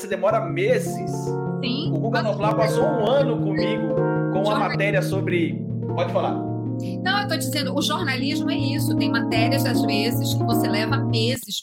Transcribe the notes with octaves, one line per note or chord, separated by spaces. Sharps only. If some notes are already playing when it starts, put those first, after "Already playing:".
Already playing: F#4 A#4
A3
C#3
C#3
F3
A3 F4
F#4
C#3
A4
C#3 F#4 A#4
F3
A3
C#3
A3
A3
D#3 C#5
D#3 C5
A#4
A3 F4 A4
A3
D#3
D#3
A3 A4 C5
A3
C5
D#3 F#4 A#4
D#3
A3
A3
D#3
D#3
A#2
F#3
A3
A#2
A#4
A#2 F4 A4
F#3
F4
A3 D#4 F#4
A#2
A#2 C4
F#3
A3 C4
A#2
C4
A#2
F#3
A3
A#2
A3 C#4
D#4
A3
C#4
A#2
A#2
D#4
A3 C#4
A3
F4
A#2 C4 D#4
A#2
A3 C#4 F4
A3
A#2
A#2
F4
A3 D#4 F#4
A3
A#2
A#2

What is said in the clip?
você demora meses Sim. O Guga mas... Noblar passou um ano comigo com a matéria sobre. Pode falar. Não, eu estou dizendo, o jornalismo é isso. Tem matérias, às vezes, que você leva meses